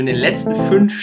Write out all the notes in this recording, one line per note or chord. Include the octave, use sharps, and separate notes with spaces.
D2 C3 E3 G3
A3
C4
A3
C3 E3 C4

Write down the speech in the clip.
in den letzten fünf